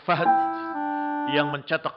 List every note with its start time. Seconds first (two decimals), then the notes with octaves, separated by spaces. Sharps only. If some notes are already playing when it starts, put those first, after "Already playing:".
0.17 F4
0.25 E4 G5
0.74 D4